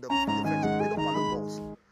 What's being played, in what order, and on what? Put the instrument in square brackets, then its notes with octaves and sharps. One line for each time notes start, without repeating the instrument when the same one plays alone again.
[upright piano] C#4 [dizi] A#5
[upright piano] G#2 [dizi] A#5
[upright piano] D#3 [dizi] G#5
[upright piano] G#3 [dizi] F#5
[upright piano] G#4 [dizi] G#5
[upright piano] D#3 [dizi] A#5
[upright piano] G#3 [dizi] B5